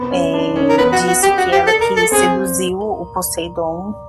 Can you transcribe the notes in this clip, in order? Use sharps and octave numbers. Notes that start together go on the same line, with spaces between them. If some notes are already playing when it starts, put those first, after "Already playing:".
Already playing: B3
C#4
D4
C#4
A#4
B3 B4
F#4
F#4
G4
F#4
G4
A4
A#4
A4
C4 G#4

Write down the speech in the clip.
É, disse que ela que seduziu o Poseidon.